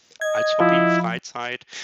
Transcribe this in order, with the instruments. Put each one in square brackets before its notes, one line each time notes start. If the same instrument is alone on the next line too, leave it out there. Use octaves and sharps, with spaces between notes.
[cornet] D#5 [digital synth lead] G#6
[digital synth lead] F3 [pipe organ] E4